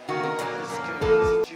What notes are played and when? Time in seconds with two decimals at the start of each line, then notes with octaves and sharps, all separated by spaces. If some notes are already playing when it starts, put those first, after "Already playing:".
0.08 C3 D#3 A#3 F#4
0.23 A#4
0.40 A#2 F#3 A#3
0.70 F#2 F3 A#3
1.01 A2 F3 A#3 A4